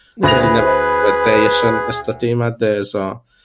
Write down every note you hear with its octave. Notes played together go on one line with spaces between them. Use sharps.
D2 G#4 B4 C5 B5 F#6 A#6 F7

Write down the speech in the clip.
Igen. Tehát így nem teljesen ezt a témát, de ez a,